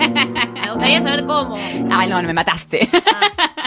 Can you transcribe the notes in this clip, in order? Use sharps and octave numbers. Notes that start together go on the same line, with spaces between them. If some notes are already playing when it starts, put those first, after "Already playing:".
Already playing: A#2 F#3 B3 F4
F2 F3 A#3 F4
A#2 F#3 C#4